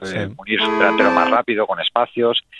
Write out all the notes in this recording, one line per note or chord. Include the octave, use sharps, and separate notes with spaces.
A3 E4 G#4
C4 C5 D5 A5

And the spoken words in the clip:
Eh, Munir es un delantero más rápido, con espacios.